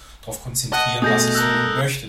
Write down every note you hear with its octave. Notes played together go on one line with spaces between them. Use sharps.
D#5 F#5 A5 F#6
B2 A3 G#4 D#6 G6 A#6
A4 A#4 E6 F#6